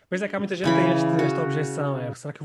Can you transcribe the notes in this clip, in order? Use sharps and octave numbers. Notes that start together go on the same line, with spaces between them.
C#3 E3 B5
F#4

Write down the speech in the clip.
Pois é que há muita gente que tem este, esta objeção, é será que eu